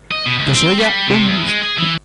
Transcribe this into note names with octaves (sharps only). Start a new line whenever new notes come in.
D#5
B2
C#2
C4
G3
C3
E2
G#3
G#4
E3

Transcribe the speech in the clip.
Que se oya un,